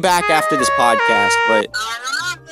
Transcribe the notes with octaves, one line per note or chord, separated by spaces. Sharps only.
G#4
D#5
C#5
A#4